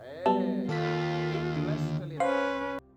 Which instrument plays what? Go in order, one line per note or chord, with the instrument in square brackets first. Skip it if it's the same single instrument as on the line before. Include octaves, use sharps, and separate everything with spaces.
[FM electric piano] F#3 G3 B3 [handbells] E5 A5
[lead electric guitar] D#2 [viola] F4 [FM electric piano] A4 F5 B6
[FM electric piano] D3
[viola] C#4 B4 [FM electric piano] C5 [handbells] F5